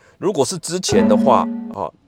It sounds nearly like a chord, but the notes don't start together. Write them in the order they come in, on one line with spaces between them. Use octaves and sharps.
G#4 G#3 A#3 C#5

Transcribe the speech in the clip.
如果是之前的话哦